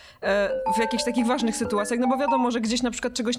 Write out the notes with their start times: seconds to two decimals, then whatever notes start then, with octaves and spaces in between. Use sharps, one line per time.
0.23 A#4
0.50 C5
0.66 A5
0.80 C#5
0.97 D5
1.18 G#5
1.40 D4
1.65 B4
1.78 D#5
2.04 G5
2.28 A#5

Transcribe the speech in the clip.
e, w jakichś takich ważnych sytuacjach, no bo wiadomo, wiadomo, że gdzieś na przykład czegoś